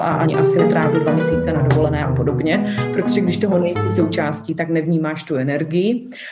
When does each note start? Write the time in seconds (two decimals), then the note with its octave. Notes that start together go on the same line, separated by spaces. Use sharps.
0.10 C3 D#3 F#3
0.34 C#3 G4
0.59 E3 G3 A#3 G#4
0.83 C#3 A4
0.95 A#4
1.08 E3 G3 A#3 B4
1.20 B4
1.32 E2
1.56 C3 D#3
1.80 E2
2.05 C3 D#3
2.29 B2
2.53 G#3 B3
2.78 B2 G#4
3.02 G#3 B3
3.27 G#2
3.51 F3 A3
3.75 G#2 A4
4.00 F3 A3